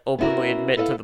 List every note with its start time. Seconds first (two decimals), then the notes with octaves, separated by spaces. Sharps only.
0.19 B3 C#4 E4 F#4 A#4
0.77 E4 A4 B4 D#5 F5 F#5